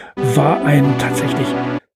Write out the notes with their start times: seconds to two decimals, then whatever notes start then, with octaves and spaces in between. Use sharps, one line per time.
0.17 G3 B3
0.39 E4
0.60 C#4
0.83 B2 D4
1.05 G3
1.16 C#4
1.28 E4
1.50 B2